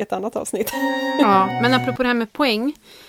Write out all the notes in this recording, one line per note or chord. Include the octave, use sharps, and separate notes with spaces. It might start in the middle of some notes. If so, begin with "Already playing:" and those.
C4 C#4 A#5
B2 F#5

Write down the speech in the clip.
ett annat avsnitt. Ja, men apropå det här med poäng.